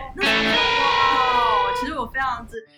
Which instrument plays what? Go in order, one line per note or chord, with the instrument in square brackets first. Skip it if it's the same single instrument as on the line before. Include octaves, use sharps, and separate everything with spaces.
[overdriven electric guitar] A3 C#4
A#4 B4